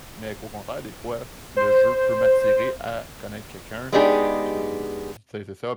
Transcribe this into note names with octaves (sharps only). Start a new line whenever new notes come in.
C5
G#3 B3 D4 D#4 G4 G#4